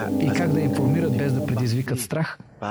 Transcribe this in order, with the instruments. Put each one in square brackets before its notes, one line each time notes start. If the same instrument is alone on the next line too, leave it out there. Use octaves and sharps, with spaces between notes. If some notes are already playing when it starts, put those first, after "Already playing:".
Already playing: [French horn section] G2 D#3 G#3
[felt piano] C4 D4
C4 D4
D4
C#4
C4 D4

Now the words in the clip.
и как да информират без да предизвикат страх?